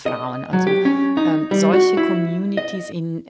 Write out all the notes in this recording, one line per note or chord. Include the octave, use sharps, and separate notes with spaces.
D#5
F#3
G4
C#4
D#4
G3
F#4
E4
D#5